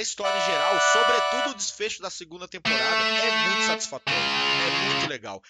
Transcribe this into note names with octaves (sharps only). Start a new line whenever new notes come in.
D5 E5 F#5 B5 D6 F#6
A3
C#3 F4